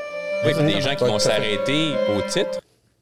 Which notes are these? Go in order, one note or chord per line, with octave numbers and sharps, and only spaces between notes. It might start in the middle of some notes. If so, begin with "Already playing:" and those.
Already playing: D5
F3
G3
G3 C5
C#5
G#3 C5
G3
G3
F3